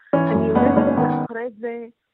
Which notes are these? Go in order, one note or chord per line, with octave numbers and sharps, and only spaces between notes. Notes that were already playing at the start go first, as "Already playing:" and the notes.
E3 C#4
F#2
F#1 B3
C#4
F#1 C#4
C#4
D#3 B3